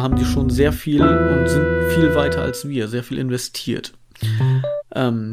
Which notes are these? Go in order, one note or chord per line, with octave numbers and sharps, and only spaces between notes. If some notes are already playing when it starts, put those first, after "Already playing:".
G#1 D#2 B3
E2 F3 E4 B4 E6
A2
C3
D5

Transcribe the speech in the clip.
haben die schon sehr viel und sind viel weiter als wir, sehr viel investiert. Ähm,